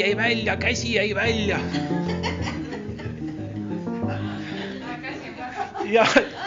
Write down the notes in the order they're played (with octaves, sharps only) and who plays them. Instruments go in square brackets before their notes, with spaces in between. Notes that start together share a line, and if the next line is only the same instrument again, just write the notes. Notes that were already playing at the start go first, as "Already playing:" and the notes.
Already playing: [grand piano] A3
A#1
A#2
F1
E2
B2
G3
F1
E2
F1
F2
D3
F3
F1
F2
D#2
D#3
G#3
D#2
D#2
D#3
G#1
G#2
F3
A#3
G#1
G#2
D#3
G3
C4
D#3
D#3